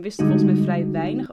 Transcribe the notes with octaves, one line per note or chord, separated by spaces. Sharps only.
D3 G3 G#3 D#4 F#4